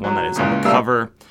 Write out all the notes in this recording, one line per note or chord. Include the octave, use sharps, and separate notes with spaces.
F#3
C#2 A#2 C#3
D#2 A#2 G3 F5 E6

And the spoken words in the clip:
one that is on the cover,